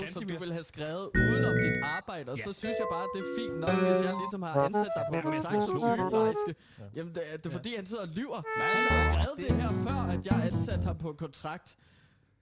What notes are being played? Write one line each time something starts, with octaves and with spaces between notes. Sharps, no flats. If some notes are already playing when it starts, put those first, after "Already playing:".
B1 A#2 E3 F#6 A#6
B6 C#7
A4 B4 E5
B4 C6
C#4 F4 B4
F#3 G4 D6
G3 A#5 C6
C#3
G#3
E5
E3
D#4
G#3
F#4
A#3
F#3
A3
G#4
A4
D#2
E2 D3 E3 B3
G#2 B2 F#3
F#1 F#2
A#2 F3 A3 A#3
G2 A#2 E3
A1 F2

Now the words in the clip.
Ganske som du vil have skrevet uden om dit arbejde. Og Ja. så synes jeg bare, at det er fint nok, hvis jeg ligesom har ansat dig Ja, på kontrakt som sygeplejerske. Jamen, det, er- det er fordi, han sidder og lyver. Nej, han havde ikke. skrevet det, Det er- her før, at jeg ansatte ham på en kontrakt.